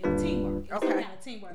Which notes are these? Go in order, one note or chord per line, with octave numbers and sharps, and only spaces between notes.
G1 D#2 G3 D4 F4 B4
D#4 E4 G4 B4 C5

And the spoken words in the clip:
It was teamwork. It was okay. some kind of teamwork.